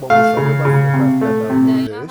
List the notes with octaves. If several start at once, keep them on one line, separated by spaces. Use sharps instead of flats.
A3 F5
C#3
C#3
C3
A3
C3